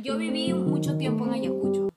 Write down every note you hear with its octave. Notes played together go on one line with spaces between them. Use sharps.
A3
C4
F#3
D#3
D#3
A3
C4
G3
G3